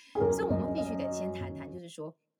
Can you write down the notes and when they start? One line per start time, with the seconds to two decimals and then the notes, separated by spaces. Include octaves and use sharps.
0.15 G#4
0.20 F#2 A#4
0.50 F#2 D#5
0.78 C#4 D#5
1.11 F#3
1.40 F#2